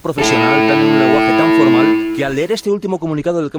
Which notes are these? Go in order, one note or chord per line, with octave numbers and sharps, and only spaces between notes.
E4 A4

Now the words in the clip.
profesional, tan en un lenguaje tan formal, que al leer este último comunicado del que